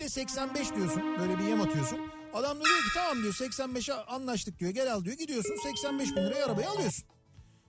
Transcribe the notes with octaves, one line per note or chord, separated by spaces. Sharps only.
C4
D#4
D#6 E6 G#6 A#6 D7
G#4
A#5
G7
C#4
C#4
C#5
D6
D#3
D#5
A5